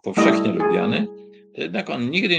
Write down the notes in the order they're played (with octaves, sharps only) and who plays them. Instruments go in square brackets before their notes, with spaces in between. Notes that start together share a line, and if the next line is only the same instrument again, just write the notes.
[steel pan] G3 A3 E4 D#5
G#4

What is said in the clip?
powszechnie lubiany, jednak on nigdy